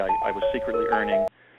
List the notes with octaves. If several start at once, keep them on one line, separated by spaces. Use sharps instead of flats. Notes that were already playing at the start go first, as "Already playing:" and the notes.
A5
F#5
C#5
A#4
G#5
E5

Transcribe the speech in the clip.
I, I was secretly earning